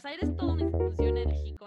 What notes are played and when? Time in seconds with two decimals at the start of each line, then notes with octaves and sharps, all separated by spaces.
0.22 E2 B3 D4
0.42 C#4 E4
0.48 E2
0.61 E4 G4
0.73 E2
0.80 F#4 A#4
0.99 D2 F#4 A#4
1.25 D2